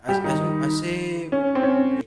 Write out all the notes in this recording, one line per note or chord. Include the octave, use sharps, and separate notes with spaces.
G3 G4
D#3 D#4
C#4
C4
C#4